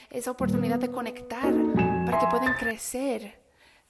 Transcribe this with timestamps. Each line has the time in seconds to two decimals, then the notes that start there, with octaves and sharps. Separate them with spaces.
0.40 D#1
0.55 B3
1.43 A#3 D4 D#4 F#4 A4
1.74 F2 F#4 G#5 E7
2.12 E5 G#5 A#5 C6
2.46 A6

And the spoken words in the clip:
Esa oportunidad de conectar, para que puedan crecer